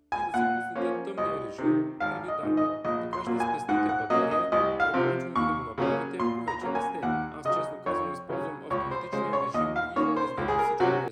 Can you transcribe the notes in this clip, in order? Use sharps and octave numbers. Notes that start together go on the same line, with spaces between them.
G#5
A#2 F#5
F3 A#3 C#4
C2 D#5
C3 D#3
G#1 F5
D#5
G#2 D#3
D#5
A#1 D#5
C6
A#2 F#3 A#3
G#5
G#2 F#5
F#5
F#3 A#3 C#4 D#5
D#5
C2 D#5
F5
C3 F3 C4
D#2 C#6
C#3 F#3 A#3 C#4
A#2 C6
A#5
F#3 A#3 C#4
G#5
D#2 F#5
C#3 F#3 D#5
F2 C#5
C#3 F#3 C#4
C#2 C#5
C5
C#3 G#3 C#4 C5
C#5
D#2 D#5
F5
D#3 A#3 C#4 C#5
C5
C#2
G#4
A#4
C3 F#3 C#4 F#4